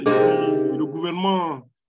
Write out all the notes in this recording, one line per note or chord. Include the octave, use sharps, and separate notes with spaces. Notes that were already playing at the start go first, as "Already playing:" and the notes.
C3 A#3 D4 D#4 G#4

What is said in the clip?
Et puis, le gouvernement